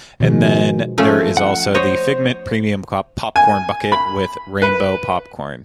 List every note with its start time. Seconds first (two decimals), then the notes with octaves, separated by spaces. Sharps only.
0.20 B2 D#3 F3 G#3
0.98 F3 A3 C#4
1.37 F#5
1.75 C5 C#5 D#5
3.36 G#5
3.92 B5
4.62 B4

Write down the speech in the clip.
And then there is also the Figment Premium Popcorn Bucket with rainbow popcorn.